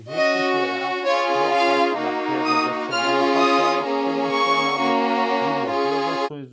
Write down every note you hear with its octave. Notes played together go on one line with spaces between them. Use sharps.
C#4 F#4 D#5
C#4 F4 G#4 C#5
F5
A#3 D#4 F#4
D#6
C#4 F4 G#4 F6
D#6
A#3 C#4 G#4
C#6
A#3 C#4 F#4
C#4 F4 G#4